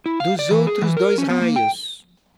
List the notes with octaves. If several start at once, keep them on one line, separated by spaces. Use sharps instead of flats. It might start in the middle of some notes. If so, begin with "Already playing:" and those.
E4
F5
D5
E3
G#4
E3
A#4
C#4
B3
A#3
G5